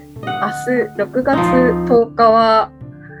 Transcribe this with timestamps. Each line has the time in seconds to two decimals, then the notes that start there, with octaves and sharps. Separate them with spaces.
0.23 D#5 F#5
1.33 F3 C4 D#4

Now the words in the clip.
明日 6月10日は